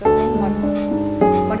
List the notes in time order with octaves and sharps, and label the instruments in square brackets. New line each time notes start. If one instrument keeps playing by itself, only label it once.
[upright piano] D2 A4
G#3
D4
G#2
F#2 G#4